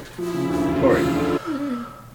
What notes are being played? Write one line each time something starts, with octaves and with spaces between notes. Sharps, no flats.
F3 E4
C#3
D2
E1 F4
F3
C#3
D3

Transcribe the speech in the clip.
Torri,